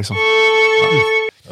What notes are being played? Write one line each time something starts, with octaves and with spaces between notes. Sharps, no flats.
A4 C#6